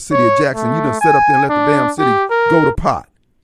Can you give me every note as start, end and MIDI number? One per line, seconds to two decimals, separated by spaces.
0.12 0.42 73
0.55 0.97 57
1.01 1.44 80
1.49 1.91 62
1.99 2.25 67
2.31 2.71 70